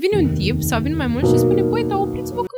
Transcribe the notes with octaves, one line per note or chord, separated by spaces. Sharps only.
F1 D#2 D#3
B2 F#3 A#3 D#4
F#3